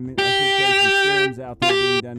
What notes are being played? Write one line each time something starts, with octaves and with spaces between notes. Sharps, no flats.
G4
F4
G4